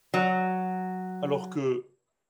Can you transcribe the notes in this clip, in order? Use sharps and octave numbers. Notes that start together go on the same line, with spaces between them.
F#3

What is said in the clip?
Alors que